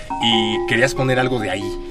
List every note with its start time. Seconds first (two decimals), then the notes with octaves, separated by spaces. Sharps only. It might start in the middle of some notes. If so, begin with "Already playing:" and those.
Already playing: D#5
0.10 C#4 A#5
0.21 G#5
0.32 F4 G5
0.53 F4
0.75 C#5
0.96 G4
1.18 C#4 D#5
1.40 C#4
1.61 F4